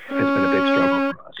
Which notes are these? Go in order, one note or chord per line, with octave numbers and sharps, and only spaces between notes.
C#4